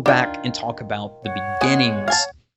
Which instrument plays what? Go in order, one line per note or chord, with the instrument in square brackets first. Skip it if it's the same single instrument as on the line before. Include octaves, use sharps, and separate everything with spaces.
[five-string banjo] D#3 F4 [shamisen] D4 G5
[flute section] C#5 F#5
[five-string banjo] G#3 G#5 [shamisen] B3
[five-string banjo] F5 G#5 A5